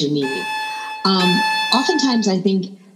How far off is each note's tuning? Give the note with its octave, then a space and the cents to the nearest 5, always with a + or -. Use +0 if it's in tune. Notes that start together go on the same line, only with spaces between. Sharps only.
A5 -25
A5 -20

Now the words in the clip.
you need. Um, oftentimes I think